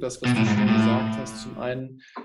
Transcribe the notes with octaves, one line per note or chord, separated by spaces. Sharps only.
B2
A2
G#2
G#2
A2